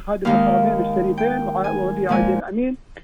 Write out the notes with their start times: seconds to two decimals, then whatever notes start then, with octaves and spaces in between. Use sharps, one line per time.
0.25 D#2 D#3 G#3 F5
1.18 G5
1.64 G#5
2.09 A#2 F3 G#3 G#5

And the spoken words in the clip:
خادم الحرمين الشريفين وولي عهد الأمين